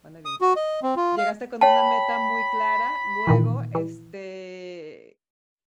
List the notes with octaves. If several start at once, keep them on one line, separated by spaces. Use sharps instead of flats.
D#6
F#4
D#5
C4
F4
F5
C#5 G5 A5 B5
A#2 D#3 E3
E3